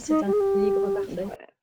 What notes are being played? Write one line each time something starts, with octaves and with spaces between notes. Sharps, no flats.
D#4
G4
G#4
G4